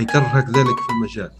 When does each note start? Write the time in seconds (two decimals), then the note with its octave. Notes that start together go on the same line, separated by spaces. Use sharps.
0.08 G#5
0.54 B5
0.66 C#6
0.77 C#6
0.89 B5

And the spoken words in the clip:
يكرهك ذلك في المجال.